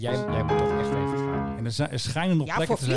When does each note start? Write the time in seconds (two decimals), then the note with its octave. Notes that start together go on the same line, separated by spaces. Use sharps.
0.08 G#3
0.28 D#2
0.49 C#2 G#4 G#5
0.70 C#2
0.92 C#3
1.12 C#3
1.33 C#2